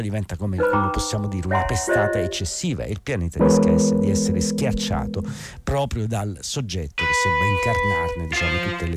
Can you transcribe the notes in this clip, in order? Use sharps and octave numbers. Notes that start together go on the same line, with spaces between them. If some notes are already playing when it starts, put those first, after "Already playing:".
D#4 B4 C5 B5
D#4 G5 A#5 B5 D6
C#5 E5 F#5 G#5 A#5 C6
F4 G4 C5 C#5 D#5 E5
E3 G#3 B3 A#4 B4 C#5
B4
F4 C5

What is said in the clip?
diventa, come, come possiamo dire, una pestata eccessiva e il pianeta rischia di essere schiacciato proprio dal soggetto che sembra incarnarne diciamo, tutte le